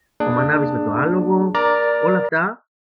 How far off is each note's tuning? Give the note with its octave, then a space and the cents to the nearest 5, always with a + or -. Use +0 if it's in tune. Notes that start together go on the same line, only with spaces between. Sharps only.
A#3 +0 D4 +15 G#4 +0
A#4 +20 D5 +0 A#5 +0